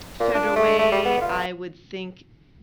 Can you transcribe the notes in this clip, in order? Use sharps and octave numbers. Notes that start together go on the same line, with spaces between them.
A#2
D4
A3
A3
G3
B3
F4